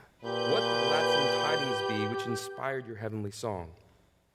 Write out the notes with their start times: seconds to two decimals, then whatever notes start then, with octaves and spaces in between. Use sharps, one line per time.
0.24 A#2 G4 B4 G6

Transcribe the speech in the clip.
What the gladsome tidings be which inspired your heavenly song.